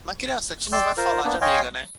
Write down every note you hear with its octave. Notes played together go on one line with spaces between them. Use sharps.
D5 G5 C6 E6 G6
F4 A#4 C5
A#3 B3 D4
C#5 D#5 F5 G5 G#5 C6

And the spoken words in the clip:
Mas, criança, a gente não vai falar de amiga, né?